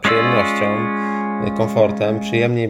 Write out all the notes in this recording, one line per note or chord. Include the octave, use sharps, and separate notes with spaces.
G#3 C#4 F4 D5 E6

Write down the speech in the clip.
przyjemnością, komfortem. Przyjemniej